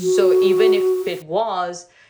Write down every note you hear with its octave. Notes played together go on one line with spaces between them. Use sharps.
F#4